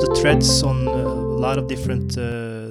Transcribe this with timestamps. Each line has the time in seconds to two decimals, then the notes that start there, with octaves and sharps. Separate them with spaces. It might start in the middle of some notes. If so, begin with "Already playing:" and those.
Already playing: C2 C3 A3 F4 G4 C5
0.11 A4
0.30 C2 C3 A3 C4 G4
0.49 C5
0.87 A4
1.06 C5
1.82 F2 C3 G3